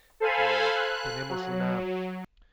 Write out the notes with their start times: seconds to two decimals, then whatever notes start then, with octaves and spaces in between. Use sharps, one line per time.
0.20 A4 C5 F5 G#5 B5
0.74 F#6
1.29 F#3